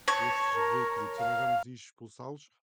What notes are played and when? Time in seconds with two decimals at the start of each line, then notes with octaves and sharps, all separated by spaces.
0.08 C#5 A5
0.53 A#4
1.18 F5